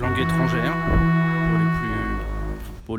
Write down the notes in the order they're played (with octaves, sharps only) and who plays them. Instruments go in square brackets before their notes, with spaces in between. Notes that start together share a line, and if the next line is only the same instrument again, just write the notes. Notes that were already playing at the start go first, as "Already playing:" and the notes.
[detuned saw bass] F#2 [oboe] F#4
[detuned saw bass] E3
G#1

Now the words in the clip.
langue étrangère, pour les plus, pour